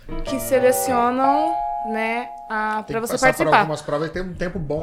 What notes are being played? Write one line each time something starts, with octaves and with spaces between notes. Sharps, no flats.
D#3 E4
A#2 A#4 D5 E5
C3 A#3 G4 B4 C#5 G5
F2 E5 D#6 C7 E7
F5 G#5